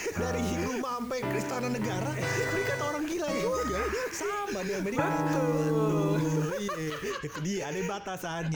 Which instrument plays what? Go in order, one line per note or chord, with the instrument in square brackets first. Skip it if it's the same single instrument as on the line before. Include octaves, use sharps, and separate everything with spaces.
[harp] F2
[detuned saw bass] C3 [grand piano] G3 D4 E4
[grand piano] G#2
[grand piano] D1 G#1 G4 [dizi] B4
[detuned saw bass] F#3 [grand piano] D#4 [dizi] C#5
[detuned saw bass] C#2 [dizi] D#6
[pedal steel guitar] D#3 D4 B4 E5 G#5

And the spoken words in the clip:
dari rumah sampai ke istana negara, mereka kata orang gila juga. Sama di Amerika. Betul. Betul. Iya. Itu dia ada batasannya.